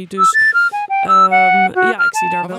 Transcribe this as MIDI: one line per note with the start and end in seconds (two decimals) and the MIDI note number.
0.18 0.30 88
0.34 0.51 93
0.54 0.68 89
0.72 0.85 80
0.89 1.07 79
1.08 1.26 88
1.31 1.66 78
1.75 1.91 66
1.99 2.09 89
2.14 2.41 81